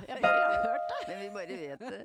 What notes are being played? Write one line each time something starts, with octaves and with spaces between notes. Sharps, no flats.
D#5 F5